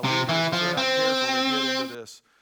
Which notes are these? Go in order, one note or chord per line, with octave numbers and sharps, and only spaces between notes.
C3
E3
F3
C4